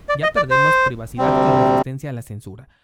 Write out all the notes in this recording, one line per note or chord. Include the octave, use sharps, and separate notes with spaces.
D5
D#5
D5
C5
D2 C3 G3 C4